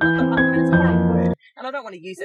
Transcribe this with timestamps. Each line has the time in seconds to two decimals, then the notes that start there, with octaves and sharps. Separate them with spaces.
0.01 E3 G6
0.20 C4
0.37 C4 G#6
0.56 E3
0.72 F2 G6
0.91 A#3
1.09 A#3